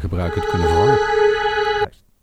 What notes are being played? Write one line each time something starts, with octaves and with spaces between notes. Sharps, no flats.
G#4 A4 G#5 F#6 B6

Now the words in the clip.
gebruiken te kunnen vervangen. Juist.